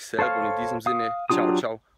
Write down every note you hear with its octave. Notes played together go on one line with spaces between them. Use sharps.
A4 C5 C#5 F5 F6
F5 D#6
F#3 D4 F4 G4 D#6